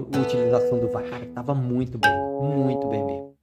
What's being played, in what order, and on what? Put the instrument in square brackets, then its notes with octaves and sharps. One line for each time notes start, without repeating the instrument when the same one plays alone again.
[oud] E2 B3 A4
[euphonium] C#3 [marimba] G#5 G6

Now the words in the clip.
A utilização do VAR, cara, tava muito bem, muito bem mesmo.